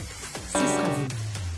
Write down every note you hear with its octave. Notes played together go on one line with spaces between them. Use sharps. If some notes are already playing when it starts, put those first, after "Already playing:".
F#2 G3 G#3 D4 F#4 G4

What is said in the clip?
ce sera vous.